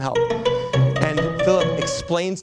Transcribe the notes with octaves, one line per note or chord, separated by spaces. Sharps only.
A#4
A3
B4
C2 C#5
D#5
E3 D#5
D5
E3 C#5
C#5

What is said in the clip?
help. And Philip explains